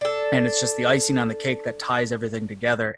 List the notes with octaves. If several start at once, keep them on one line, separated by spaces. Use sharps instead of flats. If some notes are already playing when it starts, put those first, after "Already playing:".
D4 A4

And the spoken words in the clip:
and it's just the icing on the cake that ties everything together.